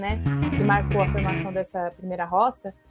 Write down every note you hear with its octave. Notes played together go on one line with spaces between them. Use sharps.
E2
C#3
E2 D4
C#4
C#3
B3
C#2
C#3 E3
D3
C#2
D3
C#3
E3